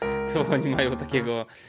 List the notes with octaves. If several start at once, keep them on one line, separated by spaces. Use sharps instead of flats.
C#2 A#4
C#3 G#3
D#2
C#3 A#3